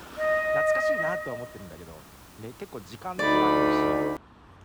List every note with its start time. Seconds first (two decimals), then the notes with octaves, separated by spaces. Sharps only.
0.17 D#5
3.19 D2 D#4 D5 B5